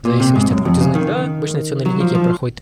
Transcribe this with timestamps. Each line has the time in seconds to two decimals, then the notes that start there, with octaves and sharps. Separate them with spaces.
0.05 A#2
0.20 C3
0.35 G#2
0.50 F#2
0.65 F2
0.81 C#3
0.95 D#3
1.86 F#3
2.00 F3
2.15 F3